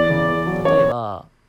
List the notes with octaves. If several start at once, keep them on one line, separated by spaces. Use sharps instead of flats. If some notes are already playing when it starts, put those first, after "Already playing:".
Already playing: E2 D5
C#3
E2
F#3
A1 C#5